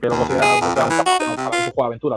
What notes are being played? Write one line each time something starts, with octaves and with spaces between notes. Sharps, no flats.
D#2
F#2
G#4
F2
A#2
E3
F#4
D#4
C3
F4